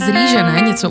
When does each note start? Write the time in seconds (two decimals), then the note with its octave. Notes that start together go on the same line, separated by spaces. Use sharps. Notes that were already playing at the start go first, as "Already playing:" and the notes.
Already playing: C4
0.15 F4
0.36 A#3
0.57 G4